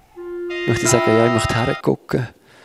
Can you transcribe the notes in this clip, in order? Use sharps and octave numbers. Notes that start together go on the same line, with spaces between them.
F4
D#5 F5
E4 G5 E6 F6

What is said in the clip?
Möchte ich sagen, ja, ich möchte hergucken.